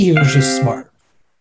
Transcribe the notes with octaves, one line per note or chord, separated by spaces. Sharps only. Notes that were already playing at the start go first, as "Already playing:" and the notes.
C4 G4 F5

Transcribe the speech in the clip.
He was just smart.